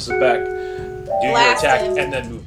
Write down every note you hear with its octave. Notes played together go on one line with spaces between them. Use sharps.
F#4 G#4 F#5 F#6 C#7
C#5 D5 E5 G5
D#5 A5 D#6
F#4 E5
A5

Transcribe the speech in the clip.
Zebek, do Blast your attack, him. and then move